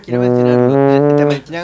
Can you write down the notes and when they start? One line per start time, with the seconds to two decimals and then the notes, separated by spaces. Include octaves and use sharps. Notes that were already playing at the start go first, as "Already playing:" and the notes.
0.11 B2
0.71 C#3
1.00 D3